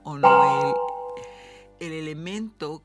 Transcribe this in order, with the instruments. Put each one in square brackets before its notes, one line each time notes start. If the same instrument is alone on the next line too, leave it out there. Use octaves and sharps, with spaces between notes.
[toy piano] B4 G5 G#5 A#5 C6